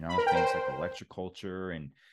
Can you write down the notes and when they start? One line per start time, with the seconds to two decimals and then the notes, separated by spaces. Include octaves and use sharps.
0.09 B5
0.18 A#4
0.27 G5
0.35 C5